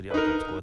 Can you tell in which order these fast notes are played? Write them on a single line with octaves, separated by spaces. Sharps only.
B4 D#4 A#4